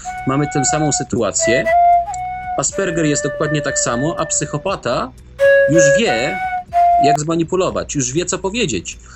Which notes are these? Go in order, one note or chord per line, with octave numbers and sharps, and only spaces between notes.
F#5
E5
E5
F5
G#5
F#5
D5
C#5
C#5
F#5
F5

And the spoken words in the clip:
mamy tę samą sytuację. Asperger jest dokładnie tak samo, a psychopata już wie, jak zmanipulować, już wie, co powiedzieć.